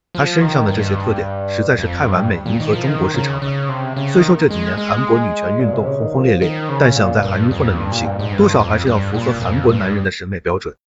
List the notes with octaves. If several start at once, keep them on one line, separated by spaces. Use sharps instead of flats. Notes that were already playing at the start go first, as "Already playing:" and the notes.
F3
D#3
G2
F2
G2
A#2
D#3
F3
D#3
C#3
C#3
C3
C#3
D#3
G#3
G#3
A#2
C3
C#3
D#3
F3
D#3
C#3
A#2
G2
F2
G2
A#2
G2
G#2
G2
F2
G2
A#2
F2
G2